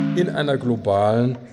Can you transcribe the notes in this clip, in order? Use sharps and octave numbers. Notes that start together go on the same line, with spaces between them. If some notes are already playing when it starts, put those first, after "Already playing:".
Already playing: D#3 G#3 C#4